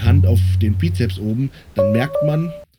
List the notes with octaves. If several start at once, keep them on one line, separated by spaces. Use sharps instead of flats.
F#2
C#5
D5